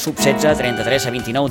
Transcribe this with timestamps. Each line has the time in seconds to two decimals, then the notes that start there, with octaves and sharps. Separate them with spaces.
0.17 G#3 A#3 E4 F#4 A#4
0.56 G4 F#5